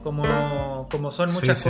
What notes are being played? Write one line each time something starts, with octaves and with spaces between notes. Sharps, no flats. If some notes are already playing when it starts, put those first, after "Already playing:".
A3
A#3
D4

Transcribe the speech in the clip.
Como, como son muchas sí.